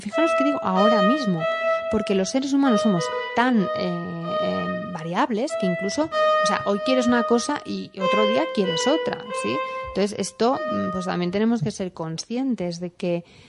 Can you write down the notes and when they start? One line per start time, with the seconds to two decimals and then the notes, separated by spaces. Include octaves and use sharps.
0.12 E5
0.76 D#5
1.39 E5
2.66 D#5
2.97 B4
3.60 D#5
4.23 D#5
5.49 E5
6.12 D#5
6.75 D#5
8.01 C5
8.64 B4
9.28 C5
10.53 D#5